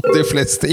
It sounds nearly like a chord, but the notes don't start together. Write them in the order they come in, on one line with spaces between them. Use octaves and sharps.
B4 A#4 G4